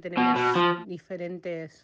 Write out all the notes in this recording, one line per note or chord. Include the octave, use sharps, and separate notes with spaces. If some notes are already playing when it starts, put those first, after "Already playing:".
B2
B2
F3